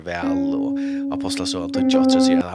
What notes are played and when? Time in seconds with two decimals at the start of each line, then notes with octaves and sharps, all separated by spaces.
0.23 C#4
1.75 C4
1.94 C4
2.13 C4